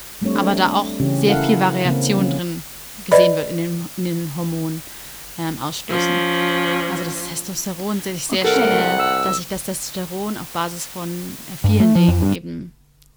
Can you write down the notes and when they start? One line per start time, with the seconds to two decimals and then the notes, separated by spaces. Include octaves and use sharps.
0.22 G3 A3 C4 D4 C#5
0.35 D4
1.00 C#3 E3 C#4 G4
1.27 E4 A4 A#4 F5 F#5
1.85 C#3 A#3 C4 C#4
2.17 F3 C#4
3.11 B4 D5 D#5 B5
5.90 F3 C#4
8.44 C2 A4 A#4 F#5
8.99 E6
11.64 G2
11.80 A3
11.95 F3
12.08 F2
12.22 G2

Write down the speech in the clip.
aber da auch sehr viel Variation drin gesehen wird in den, in den Hormonausstößen. Ähm, also das Testosteron sich sehr okay. schnell, dass sich das Testosteron auf Basis von äh, vielen Dingen eben,